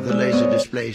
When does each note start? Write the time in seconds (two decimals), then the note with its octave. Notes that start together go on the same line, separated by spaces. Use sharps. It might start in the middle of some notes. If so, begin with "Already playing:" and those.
Already playing: C3
0.09 G#3 D5 E5
0.32 B3 C#5 D#5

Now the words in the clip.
the laser display